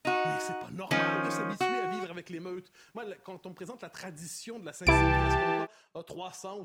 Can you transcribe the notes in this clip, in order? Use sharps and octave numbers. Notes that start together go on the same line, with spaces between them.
D#4 F#4
D#3 F3 C#4
F#4
C2 E3 E4 G4 A5 D7